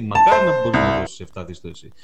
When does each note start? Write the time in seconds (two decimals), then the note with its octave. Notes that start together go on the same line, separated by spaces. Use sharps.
0.15 A5
0.32 C5
0.74 C2